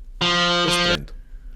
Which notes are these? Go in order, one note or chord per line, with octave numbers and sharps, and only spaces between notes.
F3
F3